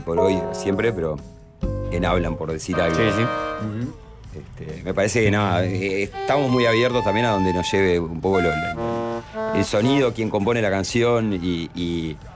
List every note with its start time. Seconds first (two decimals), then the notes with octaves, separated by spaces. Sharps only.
0.17 F#3 G#4 E5 A#5
1.63 G1 C5
2.73 D#3 A#3 C5 D5 D#5
5.25 G#2
6.13 G4
6.50 C6
6.92 A5
8.34 F5
8.74 A#2
9.34 A3
9.81 C#3